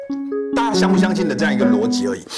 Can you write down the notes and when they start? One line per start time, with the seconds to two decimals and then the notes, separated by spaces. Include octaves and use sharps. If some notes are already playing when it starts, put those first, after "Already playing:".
Already playing: C#5
0.10 C#4
0.32 G#4
0.53 C#4
0.74 F#3 F#4
0.97 G#3
1.18 B4
1.39 G#3
1.61 B3 C#5
1.83 B3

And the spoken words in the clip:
大家相不相信的这样一个逻辑而已。